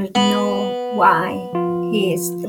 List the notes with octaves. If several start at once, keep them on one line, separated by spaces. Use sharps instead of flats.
B3
F3 F4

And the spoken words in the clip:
of know why he is the